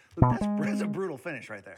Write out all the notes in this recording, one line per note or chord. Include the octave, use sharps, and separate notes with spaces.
B2
A#3
G#3